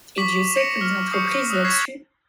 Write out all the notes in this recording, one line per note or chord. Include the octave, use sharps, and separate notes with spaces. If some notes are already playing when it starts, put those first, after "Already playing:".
C#6 D6 B6 F#7
A#6 C#7 D7 E7 F7
F6
C#6 D#6 G6 C7 C#7
D#6 E6 F#6 A#6
C#6 D#6 G#6 B6 C7 E7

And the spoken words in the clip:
Et Dieu sait que les entreprises là-dessus